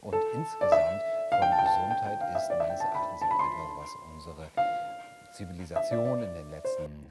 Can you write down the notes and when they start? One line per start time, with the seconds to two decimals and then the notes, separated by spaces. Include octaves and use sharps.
0.13 A4
0.61 D5
0.72 E5
1.32 F5
1.42 G5
1.52 A5
1.59 G5
1.66 A5
1.91 G5
2.06 G5
2.21 F5
2.35 E5
2.50 D5
2.60 E5
2.70 G5
2.80 A5
2.95 B5
3.22 A5
3.31 B5
3.39 C6
4.57 F5
5.76 E5
5.91 D5
6.05 D5
6.65 C5